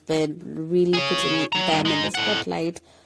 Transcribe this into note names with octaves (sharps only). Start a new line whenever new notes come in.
G#4 C#5
F#3 A#5
G2 D#3
G#3 D#4
A2 F#5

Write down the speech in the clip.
been really putting them in the spotlight